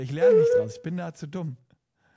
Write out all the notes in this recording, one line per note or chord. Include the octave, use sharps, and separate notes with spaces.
B4
A4
A#4
B4